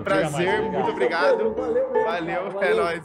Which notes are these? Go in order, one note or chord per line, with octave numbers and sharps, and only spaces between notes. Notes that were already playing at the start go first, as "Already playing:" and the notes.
D#4
F#4 A4 A5
D#4 A#5
F#4 A4
D#4
A4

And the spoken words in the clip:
Prazer, mais, muito obrigado. Pedro, valeu mesmo. Valeu, valeu, é nóis.